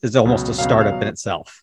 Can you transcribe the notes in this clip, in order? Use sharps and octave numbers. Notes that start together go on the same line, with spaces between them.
C#2 B2 F#3
C#2 B2 F#3 F5
E5
F5
B2 F#3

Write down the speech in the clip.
is almost a startup in itself.